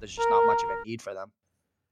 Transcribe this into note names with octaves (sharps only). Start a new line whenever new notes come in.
A#4